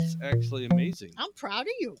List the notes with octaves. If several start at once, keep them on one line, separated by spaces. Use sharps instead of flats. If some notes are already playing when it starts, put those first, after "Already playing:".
Already playing: E3
A#2
F3